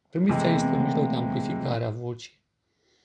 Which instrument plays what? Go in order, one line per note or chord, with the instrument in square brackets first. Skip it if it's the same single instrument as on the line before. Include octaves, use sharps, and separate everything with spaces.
[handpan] A3
[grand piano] C3 E3 G#3 [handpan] A#3
[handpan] A#3
B3
C4
A3
A#3
A3
G#3
F3
F#3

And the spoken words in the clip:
Trâmbița este un mijloc de amplificare a vocii.